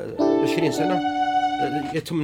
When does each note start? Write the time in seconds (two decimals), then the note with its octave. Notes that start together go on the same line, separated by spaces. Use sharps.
0.19 D4 E4 G4 A4
0.78 D4 F#5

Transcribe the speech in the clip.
20 آه، سنة آه، يتم